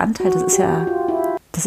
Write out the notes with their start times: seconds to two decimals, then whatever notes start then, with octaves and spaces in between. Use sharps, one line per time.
0.20 F#4
0.53 G4
0.87 F4
1.08 E4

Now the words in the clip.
Anteil, das ist ja, das